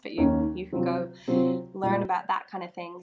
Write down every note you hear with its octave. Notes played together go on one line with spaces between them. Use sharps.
D#2 D#3 A#3 C#4
C3 F#3 C4 F4
C3 F#3 C4 F4
A#2 G#3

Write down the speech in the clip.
but you you can go learn about that kind of thing.